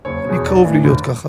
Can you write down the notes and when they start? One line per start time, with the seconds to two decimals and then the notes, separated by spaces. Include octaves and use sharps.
0.05 F#1 C#5
0.25 E2 B2
0.44 B1 D5
0.64 A2 E3
0.84 G1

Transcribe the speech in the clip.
אני קרוב לי להיות ככה,